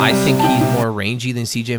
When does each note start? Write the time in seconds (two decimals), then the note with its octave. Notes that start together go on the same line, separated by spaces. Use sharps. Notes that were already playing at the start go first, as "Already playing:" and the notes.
Already playing: C3
0.11 G3
0.27 C3
0.39 A5
0.44 C3 G5
0.61 C3